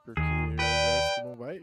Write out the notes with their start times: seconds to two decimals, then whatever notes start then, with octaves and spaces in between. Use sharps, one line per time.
0.17 D#2 D#3 G#4
0.59 B4 D5 G5 E6